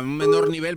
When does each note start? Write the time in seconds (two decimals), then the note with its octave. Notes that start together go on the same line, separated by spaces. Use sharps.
0.21 G#4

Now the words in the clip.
un menor nivel,